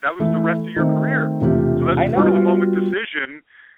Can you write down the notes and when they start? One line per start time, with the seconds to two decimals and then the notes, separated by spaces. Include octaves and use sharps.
0.20 E3 A3
0.76 D#3 A3 C4
1.41 E1 C3 A3 F4 G4
2.17 G3 B3 F4 F#4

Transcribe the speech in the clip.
That was the rest of your career. So that spur of the moment decision